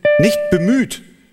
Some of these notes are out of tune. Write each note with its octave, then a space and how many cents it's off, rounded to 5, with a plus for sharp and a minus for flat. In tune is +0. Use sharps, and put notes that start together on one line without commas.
D5 +15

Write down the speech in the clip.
nicht bemüht,